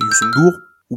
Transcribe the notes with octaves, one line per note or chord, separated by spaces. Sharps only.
E6
G6
E6
F6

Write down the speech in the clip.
Youssou N'Dour, ou